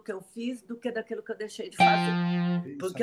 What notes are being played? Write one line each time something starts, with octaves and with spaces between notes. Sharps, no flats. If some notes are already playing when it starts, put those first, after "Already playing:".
F3 G5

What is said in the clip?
que eu fiz do que daquilo que eu deixei de fazer. Porque